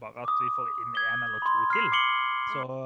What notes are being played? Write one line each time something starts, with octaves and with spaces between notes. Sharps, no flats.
D6 D#6
G#6 G7
B5 C6
F6 C7
D6 C7 C#7 F#7 G7